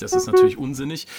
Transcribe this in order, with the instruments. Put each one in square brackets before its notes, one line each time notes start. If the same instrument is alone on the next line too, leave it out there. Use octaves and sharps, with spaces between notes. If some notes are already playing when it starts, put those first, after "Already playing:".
[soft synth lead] F#4
F#4